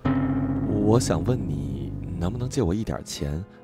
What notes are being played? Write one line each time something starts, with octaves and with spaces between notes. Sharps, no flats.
G1 C#3 C4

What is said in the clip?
我想问你，能不能借我一点钱？